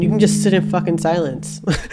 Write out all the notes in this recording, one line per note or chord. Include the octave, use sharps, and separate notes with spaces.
D#3 G#3